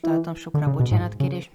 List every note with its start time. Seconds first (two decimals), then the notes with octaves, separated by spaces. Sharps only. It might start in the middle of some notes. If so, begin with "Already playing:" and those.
0.03 E3
0.54 D3
0.67 C#3
0.79 B2
0.91 G#2
1.20 C#3